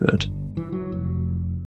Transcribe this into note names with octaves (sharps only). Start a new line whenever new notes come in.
G1
E3
F#3
F1